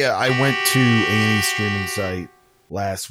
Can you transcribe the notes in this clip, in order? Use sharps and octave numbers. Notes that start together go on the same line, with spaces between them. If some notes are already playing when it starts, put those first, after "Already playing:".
F#4 G4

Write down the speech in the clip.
uh, I went to A and E streaming site last